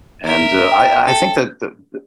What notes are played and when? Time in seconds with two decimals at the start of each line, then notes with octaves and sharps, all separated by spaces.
0.25 A#4 E5
0.72 G5
1.07 A4